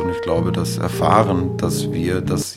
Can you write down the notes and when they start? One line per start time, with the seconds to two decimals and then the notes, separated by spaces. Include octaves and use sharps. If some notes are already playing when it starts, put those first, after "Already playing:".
Already playing: A#4
0.36 A#2 F3 G#3
0.93 G4
1.00 A#2 F3 G#3 G#4
1.62 D3 G#3
2.26 D3 G#3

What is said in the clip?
Und ich glaube, das Erfahren, dass wir das